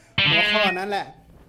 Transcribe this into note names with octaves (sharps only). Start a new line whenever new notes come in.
G3
D3
G#3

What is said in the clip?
หัวข้อนั้นแหละ